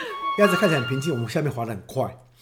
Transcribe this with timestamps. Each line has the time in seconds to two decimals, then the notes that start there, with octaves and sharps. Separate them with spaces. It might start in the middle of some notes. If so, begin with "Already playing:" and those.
0.11 C#6
0.44 F6